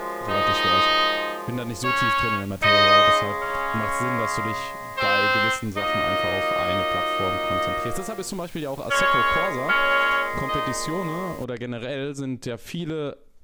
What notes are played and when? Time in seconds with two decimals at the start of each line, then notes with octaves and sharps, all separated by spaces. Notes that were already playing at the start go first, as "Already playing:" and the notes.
Already playing: F#2 F3 G#3
0.27 D#4 D#5
1.84 C#4 C#5
2.63 C#3 G#3 D#4 D#5
3.42 C#4 C#5
4.98 C4 C5
5.77 A#2 F#3 A#3 D#4 D#5
8.90 A#2 G#3 C#4 C#5
9.68 C#4 C#5
10.47 D#4 D#5